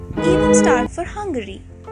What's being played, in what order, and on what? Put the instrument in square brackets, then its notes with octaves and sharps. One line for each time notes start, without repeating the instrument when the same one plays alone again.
[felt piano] D#3 [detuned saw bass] G#3 [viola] B4